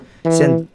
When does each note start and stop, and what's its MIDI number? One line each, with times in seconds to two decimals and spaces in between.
0.25 0.58 52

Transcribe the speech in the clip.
现。